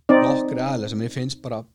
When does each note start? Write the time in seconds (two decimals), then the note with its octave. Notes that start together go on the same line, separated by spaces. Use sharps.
0.09 C4 D#4 D5